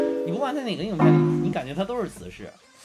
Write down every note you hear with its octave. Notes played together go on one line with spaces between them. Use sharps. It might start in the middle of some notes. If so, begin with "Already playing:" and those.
Already playing: C#4 E4 G#4 B4 D5
D#3 G#3 B3 D4 F4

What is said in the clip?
你不管在哪个影片里，你感觉他都是死侍。